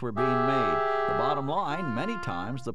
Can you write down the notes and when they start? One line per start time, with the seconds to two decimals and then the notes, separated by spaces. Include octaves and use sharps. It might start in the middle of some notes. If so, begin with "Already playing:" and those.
0.17 G4 G#4 E5
1.70 F4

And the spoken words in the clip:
were being made. The bottom line many times the